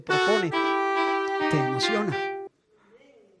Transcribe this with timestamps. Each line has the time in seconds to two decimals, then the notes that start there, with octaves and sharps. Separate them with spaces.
0.09 F#4 A4
0.53 E4 G4
0.95 E4
1.40 D#4
1.83 F4
2.12 G4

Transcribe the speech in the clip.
propone te emociona.